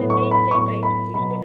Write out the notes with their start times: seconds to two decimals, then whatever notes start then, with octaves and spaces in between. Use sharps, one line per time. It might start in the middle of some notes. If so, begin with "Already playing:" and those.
Already playing: A2 F#3 B3
0.10 C#6
0.31 B5
0.51 A2 F#3 B3 C#6
0.83 B5
1.14 B2 F#3 B3 B5